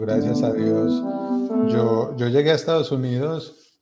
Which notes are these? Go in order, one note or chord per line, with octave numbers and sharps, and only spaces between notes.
D3 B3
A3
B3
C4
E3 A3
B3
G3 C4
B3
A3 B3